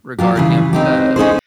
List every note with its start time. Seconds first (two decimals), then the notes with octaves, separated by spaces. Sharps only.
0.19 F#3 F4 G4
0.36 C#3 E3 G3
0.73 C4 D#4 G4
1.16 C#4 D#4 G#4 C5